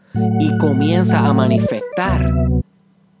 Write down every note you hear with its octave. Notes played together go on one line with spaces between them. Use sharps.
A2 F#3 A3 F#5
F#5
F#5
E5
D5
C5
B4
D5
D2 C3 F#3 B3 E5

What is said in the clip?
Y comienza a manifestar.